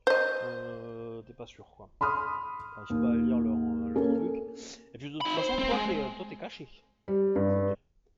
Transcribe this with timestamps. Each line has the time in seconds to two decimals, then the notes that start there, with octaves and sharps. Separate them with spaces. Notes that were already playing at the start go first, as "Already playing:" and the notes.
0.07 C5 D#5
2.01 B5 C6 D#6 F6
2.90 D#2
3.95 A#3 C#4 A4 A#4
5.21 D#4 B5
5.38 C5
5.59 C4 C5
5.71 G#3
7.08 G3
7.36 G2